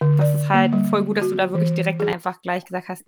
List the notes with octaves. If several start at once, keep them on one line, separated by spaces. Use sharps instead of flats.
D3
D5
A#3
G3
F#4
E3
G#4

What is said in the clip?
Das ist halt voll gut, dass du da wirklich direkt dann einfach gleich gesagt hast,